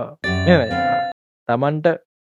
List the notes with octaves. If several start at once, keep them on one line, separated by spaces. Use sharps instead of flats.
F#2 G4 D5 A6
D3 B3 C4 F5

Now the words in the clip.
තමන්ට